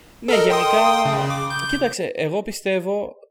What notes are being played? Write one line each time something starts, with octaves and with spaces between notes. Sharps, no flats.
A4 A#4 D#5
G5 C6 D#6
C#3
D6
G6